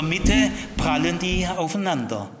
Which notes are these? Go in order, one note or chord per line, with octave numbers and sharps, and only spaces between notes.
C4
C4
A#3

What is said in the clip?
Mitte prallen die aufeinander.